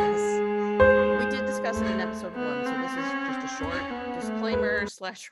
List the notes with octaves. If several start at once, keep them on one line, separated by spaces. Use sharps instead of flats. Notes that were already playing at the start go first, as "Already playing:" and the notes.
Already playing: G#3 G#4
C5
A3
B3
C4
C#4
C4
C#4
B3
A3
G#3 B4